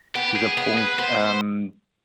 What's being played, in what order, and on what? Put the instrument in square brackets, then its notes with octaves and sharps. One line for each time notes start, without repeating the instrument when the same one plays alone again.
[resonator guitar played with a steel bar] B3 [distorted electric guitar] G4
[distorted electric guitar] G#4
[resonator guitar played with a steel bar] B3 [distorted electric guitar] G#4
[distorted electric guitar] B4
[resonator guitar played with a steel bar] B3 [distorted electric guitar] C5